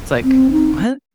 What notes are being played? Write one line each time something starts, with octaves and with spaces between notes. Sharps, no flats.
C4
D#4